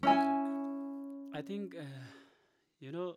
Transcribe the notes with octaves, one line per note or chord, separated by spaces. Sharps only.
C#4 E4 G#5